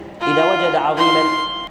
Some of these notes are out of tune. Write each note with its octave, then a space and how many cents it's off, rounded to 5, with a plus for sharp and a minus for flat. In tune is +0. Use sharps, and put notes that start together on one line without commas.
F4 +0 F#5 -35
F5 +0 C6 +0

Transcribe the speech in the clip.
إذا وجد عظيما